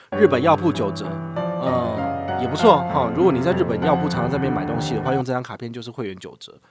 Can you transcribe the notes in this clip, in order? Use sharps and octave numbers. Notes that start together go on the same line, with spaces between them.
G2 C#5
G2
E3
E3
F3 D5
F#2 D#5
C#3 F5
F#2 F#5
F3 F5
F2
C3
F2
F3 F#5
D#2
D3
D#2
F#5